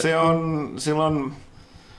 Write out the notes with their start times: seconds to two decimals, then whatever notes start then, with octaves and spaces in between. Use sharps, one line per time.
0.22 E3